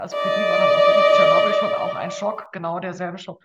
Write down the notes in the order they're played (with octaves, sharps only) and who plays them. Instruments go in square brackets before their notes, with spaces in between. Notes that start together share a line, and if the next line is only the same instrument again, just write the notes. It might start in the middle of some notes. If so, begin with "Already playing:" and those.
[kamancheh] D5 D#5